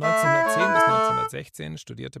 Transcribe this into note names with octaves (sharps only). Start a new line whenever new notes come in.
A3 E5
E4
A3 C#5
B4
E4
A4
A3